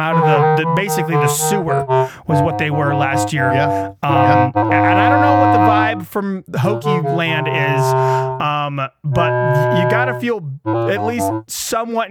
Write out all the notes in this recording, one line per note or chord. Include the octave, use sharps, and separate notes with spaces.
E3
D#3
D3
D#3
E3
D#3
D3
D#3
C#3
C3
G2
G#2
G#2
A2
G#2
G#2
G2
A2
G#2
G#2
A2
G#2
A#2
D3
C#3
C3
B2
A2
A#2
G#2
G2
A2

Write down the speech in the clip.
out of the, the basically the sewer was what they were last year. Yeah. Um, And I don't know what the vibe from Hokie land is, um, but you got to feel at least somewhat